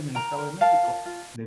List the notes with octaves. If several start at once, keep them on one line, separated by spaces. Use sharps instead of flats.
A#4 G5 A#5
A#4
A#4 F5 A5
F4
F4